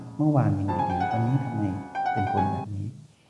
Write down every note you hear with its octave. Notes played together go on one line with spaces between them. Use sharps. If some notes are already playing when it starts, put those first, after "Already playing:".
Already playing: F2 C#3
F2 C#3 F3 A5
G#5
G5
F#5
F#5
G5
F#5
F#5
G5
C3 D#3 G3 G#5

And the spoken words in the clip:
เมื่อวานยังดีๆ วันนี้ทำไมเป็นคนแบบนี้